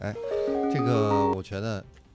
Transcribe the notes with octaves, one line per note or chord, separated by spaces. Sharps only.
A#4
C#5
G#4 D#5
C#4
F#5
C#4
G#4 D#6
G#4 C#6
C#4 A#5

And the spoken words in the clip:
哎，这个我觉得